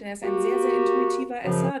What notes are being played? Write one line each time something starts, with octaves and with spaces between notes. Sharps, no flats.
A#3 F#4 G4
F#2 C#3 F3